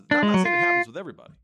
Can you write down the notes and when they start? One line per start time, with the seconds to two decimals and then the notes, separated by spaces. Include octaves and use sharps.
0.11 D4
0.23 G#3
0.34 F#3
0.45 F4